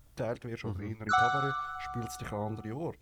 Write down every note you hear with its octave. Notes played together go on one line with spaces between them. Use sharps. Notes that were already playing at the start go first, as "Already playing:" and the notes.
F#5 D6 E6 F#6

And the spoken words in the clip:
eingeteilt wirst oder Mhm. eher in Kabarett, spült es dich an andere Orte.